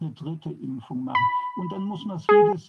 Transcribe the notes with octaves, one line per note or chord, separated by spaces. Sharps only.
B5
G#4